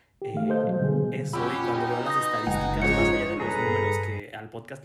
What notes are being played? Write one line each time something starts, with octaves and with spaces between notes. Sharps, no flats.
G4
D#3 A3 F5
A4 C5 D#5 G6
B2 F#3
B2 D3 G3 B3 G#4
F2 C#4 F#4 G4 B5 E6
B2 D#4 G4 G#5
D#6 G6 A#6
F#1 G#3 F#5 G#5
G#2 C#3 F3 D#4 C#5 C#7
G2 G#4 A4 B4 A#5